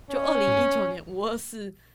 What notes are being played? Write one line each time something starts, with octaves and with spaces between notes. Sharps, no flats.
C#4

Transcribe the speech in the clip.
就二零一九年五二四。